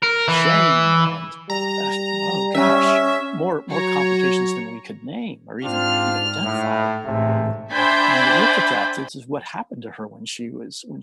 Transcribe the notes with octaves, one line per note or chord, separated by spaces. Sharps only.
A#4
E3
G3 A#5
C#4 E5
F#3 C#5 A#5
G#2 C4 D4 F4 F6
A2
A1 G#2 C3 G#3 A3
D4 C5 E5 G5 G#5 B5